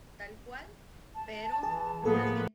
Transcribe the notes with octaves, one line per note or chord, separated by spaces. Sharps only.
A5
E3 G#4
A2 F3 A#3 B3 G#4 A4